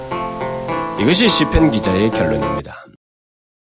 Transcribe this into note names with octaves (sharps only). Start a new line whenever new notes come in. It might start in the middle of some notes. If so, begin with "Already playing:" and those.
Already playing: C3
F3 A3
C3
E3 A3 D4
C3
E3 A3 D4
A2
F3 A3
A2
F3 A3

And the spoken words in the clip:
이것이 시편 기자의 결론입니다.